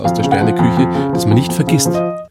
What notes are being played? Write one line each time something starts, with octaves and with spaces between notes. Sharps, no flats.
F2 F5
C#3
F#5
F3
F2
F2
C#3
F3
F2
F2
C#3
F3
D#5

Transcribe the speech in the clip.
aus der Sterneküche, das man nicht vergisst.